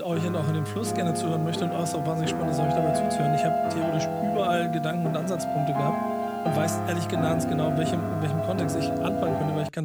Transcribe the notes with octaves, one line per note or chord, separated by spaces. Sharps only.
G#2 G3
A#2 F3 G#3
F2 E3 G3 F5
E2 E3 G3 F5
E5 G5
F5 G#5
E5 G5
E5
A#2 G#3 F5
F5
E5
G2 E3 G#3 F5
E5 G5
E5 G5
F5
A#2 G3
F2 C3 G3 E5
E5
F5
E5 G5
A#2 G#3 G#5 C6
E5 G5
F5
G5
F5
G#2 F3 G#3 E5 G5
E2 C#3 F3 E5 G5
F5
E5
G#2 G3
E5
E5 G5
E5 G5
E2 C#3 E3 G3 E5
F5
E5
F5
G2 G3 E5 G5
E5 G5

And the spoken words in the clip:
euch auch in dem Fluss gerne zuhören möchte und auch wahnsinnig spannend ist, euch dabei zuzuhören. Ich habe theoretisch überall Gedanken und Ansatzpunkte gehabt und weiß ehrlich genannt genau, welchem, in welchem Kontext ich anfangen könnte, weil ich kann